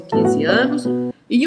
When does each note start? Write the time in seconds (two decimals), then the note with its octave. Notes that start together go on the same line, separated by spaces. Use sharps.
0.12 A2 F#3 B3 A4 A5
0.25 F#4 F#5
0.48 B2 B3 D5
0.85 B2 B3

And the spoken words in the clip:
15 anos, e